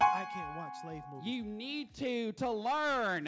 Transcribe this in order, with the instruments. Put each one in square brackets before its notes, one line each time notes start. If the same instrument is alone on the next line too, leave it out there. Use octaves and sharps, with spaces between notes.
[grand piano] F#5 G#5 C6 C#6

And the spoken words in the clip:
I can't watch slave movies. you need to to learn.